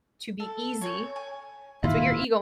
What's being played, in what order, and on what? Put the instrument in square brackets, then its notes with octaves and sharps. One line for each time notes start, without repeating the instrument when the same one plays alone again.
[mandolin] A4
C#5 G#5 G6
G#5
[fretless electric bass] A#2 D#3 [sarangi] E4 [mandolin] F4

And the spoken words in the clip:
to be easy. That's what your ego